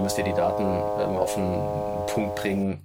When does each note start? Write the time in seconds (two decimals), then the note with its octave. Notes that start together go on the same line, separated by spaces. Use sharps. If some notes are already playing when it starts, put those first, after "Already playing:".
Already playing: G#2
1.13 F#2
1.26 G#2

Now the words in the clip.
müsst ihr die Daten ähm, auf einen Punkt bringen,